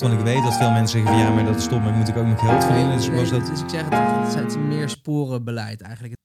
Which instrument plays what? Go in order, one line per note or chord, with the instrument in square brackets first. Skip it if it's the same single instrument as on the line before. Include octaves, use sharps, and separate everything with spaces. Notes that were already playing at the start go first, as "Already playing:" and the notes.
Already playing: [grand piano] A#2 G3 A#3
A#5
G#5
G5
F5 G#5
E2 E3 A#3 G5 A#5
A#5
F2 C3 F3 F5 G#5
A#2 G#3 F5 G#5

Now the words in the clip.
Want ik weet dat veel mensen zeggen van ja, maar dat is top, maar ik moet ook mijn geld verdienen. dus nee, was dat... dus ik zeg het, het is een meer sporenbeleid eigenlijk.